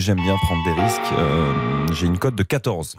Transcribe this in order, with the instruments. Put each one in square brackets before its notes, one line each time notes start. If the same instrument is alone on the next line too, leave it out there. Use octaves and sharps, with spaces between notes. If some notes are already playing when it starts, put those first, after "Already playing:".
[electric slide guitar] A5 [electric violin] B5 C#6
[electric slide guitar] A#3 G#4 A#4 [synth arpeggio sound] F#4 F5 G5 [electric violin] D6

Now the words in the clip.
J'aime bien prendre des risques. Euh, J'ai une cote de 14